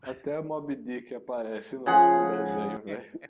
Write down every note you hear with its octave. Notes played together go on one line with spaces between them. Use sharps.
C#3 F3 G#4 F#5